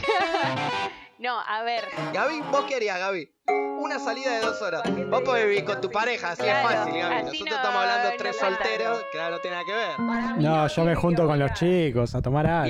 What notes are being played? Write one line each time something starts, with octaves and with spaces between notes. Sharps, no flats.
C#5
E4
C3
D3 C4
G4 B4
C#5
A#2 D3
F4
A#3
E2 C#3
G2 G#4
C#4 G#4 F#5
D#4 A#4 C5 D5 D#5 F6
F#2 C#3 F#3 G3
B2 D3
B2
E3
C#5
C6
A#3 F#6